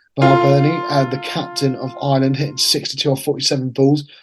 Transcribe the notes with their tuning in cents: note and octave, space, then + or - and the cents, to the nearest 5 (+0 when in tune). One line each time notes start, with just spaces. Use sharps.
F4 +0 A4 +45